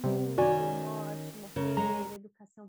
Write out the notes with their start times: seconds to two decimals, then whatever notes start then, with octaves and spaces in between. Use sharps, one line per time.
0.04 C3 G3
0.38 D#3 C#4 F#4 D5 G#5
1.56 C#3 A#4
1.77 G#3 C#5 A#5